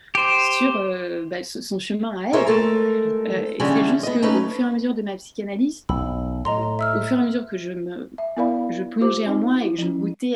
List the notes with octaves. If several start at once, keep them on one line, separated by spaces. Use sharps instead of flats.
G4 C5
F4 G#4 A#4 C5 C#5 E5
G#3 A3 A4 A#4
D3 E3 G3 G#3 C#4 D4
B3 D#5
A3 C#4 D#4 B4
B1 B5 E6
A2 D#5 A#5 C6
E5 E6 F6
E5
B3 E4 A#4 D5 F5 B5
F4 G4 C5 D6
C4 D#4 D#5
E4
F3 C#4